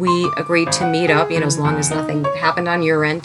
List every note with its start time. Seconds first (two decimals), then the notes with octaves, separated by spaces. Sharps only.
0.07 C6
0.24 D6
0.66 G#1
0.81 F#5
1.07 G#4
1.36 E3
1.65 E2
1.91 D#4
2.24 C#5
2.43 D6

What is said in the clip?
We agreed to meet up you know as long as nothing happened on your end